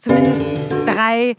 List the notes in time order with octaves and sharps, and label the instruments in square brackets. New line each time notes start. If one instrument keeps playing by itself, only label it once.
[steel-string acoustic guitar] C#3 [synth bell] C#4 G4 B4 D5
[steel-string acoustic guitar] D3
D3
B2
[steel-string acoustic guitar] D3 [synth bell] D4 F#4 A4